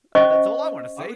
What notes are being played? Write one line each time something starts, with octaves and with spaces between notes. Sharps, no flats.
C#4 C5 D#5 C#6